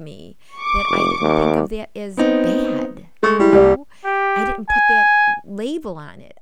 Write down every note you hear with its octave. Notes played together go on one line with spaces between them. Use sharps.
C#6 D6
F1
D#2
B3 C4 D#4
G#3 A3 C#6
G3 E4
C2 G4 D5
G4
G#5